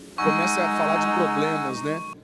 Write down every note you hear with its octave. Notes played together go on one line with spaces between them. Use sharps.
G#3 D#4 F#5 G#5 C#6 E6